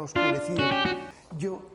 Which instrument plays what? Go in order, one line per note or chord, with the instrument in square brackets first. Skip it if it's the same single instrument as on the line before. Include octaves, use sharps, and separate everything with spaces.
[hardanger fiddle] D4 [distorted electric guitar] F4
[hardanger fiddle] C#4 [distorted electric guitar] F#4
[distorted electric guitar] G4
F#4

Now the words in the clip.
oscurecido. Yo